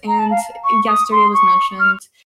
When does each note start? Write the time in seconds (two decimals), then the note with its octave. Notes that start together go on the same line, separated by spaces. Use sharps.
0.08 A#5
0.19 A5
0.31 F5
0.64 C#6
0.88 D#6
1.12 C6
1.34 C#6
1.80 F6